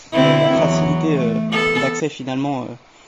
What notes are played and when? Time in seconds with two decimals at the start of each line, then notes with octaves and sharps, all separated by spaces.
0.12 D3 C4 E4
0.51 E2 F#3
1.11 A3
1.52 B3 A4